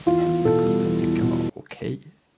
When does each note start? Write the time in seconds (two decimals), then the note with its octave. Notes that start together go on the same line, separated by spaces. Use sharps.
0.06 E2 F4
0.26 E2
0.45 B2 A4
0.64 G3
0.84 E2
1.02 E2
1.21 B2